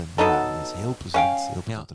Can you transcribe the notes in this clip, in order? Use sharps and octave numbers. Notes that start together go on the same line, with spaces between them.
F#3 B3 D#4 A4
C#4 F5 G5